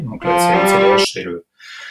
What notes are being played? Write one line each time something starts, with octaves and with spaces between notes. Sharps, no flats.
F3
G3